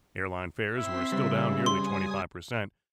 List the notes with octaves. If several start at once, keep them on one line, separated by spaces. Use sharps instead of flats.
C4 E4 C6 B6
C#3 G3 B4
G#5 C6 D#6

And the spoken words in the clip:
Airline fares were still down nearly 25%